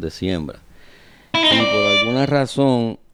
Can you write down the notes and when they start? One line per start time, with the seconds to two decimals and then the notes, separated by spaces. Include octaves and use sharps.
1.35 E4
1.43 D#4
1.52 C4
1.60 D5